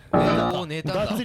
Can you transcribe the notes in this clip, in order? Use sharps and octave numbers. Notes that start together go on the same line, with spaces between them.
A#1